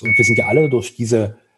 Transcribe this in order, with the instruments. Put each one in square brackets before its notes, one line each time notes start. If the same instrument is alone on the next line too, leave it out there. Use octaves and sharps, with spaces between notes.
[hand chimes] C#7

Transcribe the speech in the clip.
Und wir sind ja alle durch diese